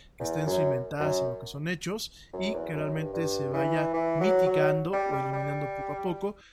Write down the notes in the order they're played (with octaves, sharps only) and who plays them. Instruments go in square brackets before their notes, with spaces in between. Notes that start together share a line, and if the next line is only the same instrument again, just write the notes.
[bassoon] E2
F#2
F#2
F#2
E2
F#2
G2
G2
E3
E3
F#3
F#3
G3
G3
G3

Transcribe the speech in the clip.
que estén cimentadas en lo que son hechos y que realmente se vaya mitigando o eliminando poco a poco,